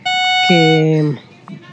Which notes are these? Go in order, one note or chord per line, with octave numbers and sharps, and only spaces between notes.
F#5